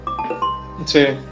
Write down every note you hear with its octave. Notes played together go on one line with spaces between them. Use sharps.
D6
A5
B4
C6